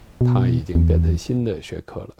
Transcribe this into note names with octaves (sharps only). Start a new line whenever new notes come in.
B2
E2